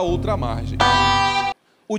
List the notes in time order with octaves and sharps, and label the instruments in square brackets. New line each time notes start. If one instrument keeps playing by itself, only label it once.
[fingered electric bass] F#1 C3
[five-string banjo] B3 [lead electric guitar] G4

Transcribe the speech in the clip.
outra margem. O